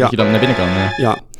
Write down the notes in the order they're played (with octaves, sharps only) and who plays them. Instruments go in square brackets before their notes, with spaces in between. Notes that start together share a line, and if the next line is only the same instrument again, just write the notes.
[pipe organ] F3 F#3 E5 [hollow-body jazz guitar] B4 [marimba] C#5 [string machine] G#5 A6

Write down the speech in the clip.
Dat je dan naar binnen kan. ja. Ja,